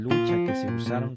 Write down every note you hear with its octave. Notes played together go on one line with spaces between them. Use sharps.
A#2 F4
F3
C4
A#2
A#2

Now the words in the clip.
lucha que se usaron